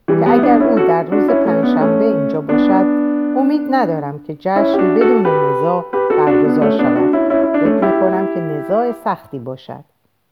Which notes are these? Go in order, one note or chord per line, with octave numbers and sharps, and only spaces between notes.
E3 G3
G3 B3
E4
B3 D4
C#4 E4
F#4 A4
D4 F#4
C#4 E4
A3 C#4
B3 D4
A3 C#4
B3 D4
C#4 E4
G4
D4 F#4
F#4 A4
G4 B4
G4 B4
F#4 A4
D4 F#4
B3 D4
A3 C#4
B3 D4
D4 F#4
C#4 E4
C#4 E4
E4
D4
A3 C#4
E4 G4